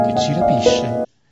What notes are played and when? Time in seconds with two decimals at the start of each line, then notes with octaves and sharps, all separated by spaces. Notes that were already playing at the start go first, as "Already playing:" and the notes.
Already playing: A#2 G#3 D#5 F5 G#5
0.16 D#5 F#5
0.41 D5 F5
0.66 B4 D#5